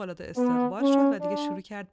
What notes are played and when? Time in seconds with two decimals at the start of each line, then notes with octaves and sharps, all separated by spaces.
0.36 B3
0.79 C#4
1.20 D4